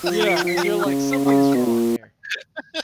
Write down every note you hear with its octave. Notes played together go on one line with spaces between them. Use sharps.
F3
F3
C#3
C#3
B2
A#2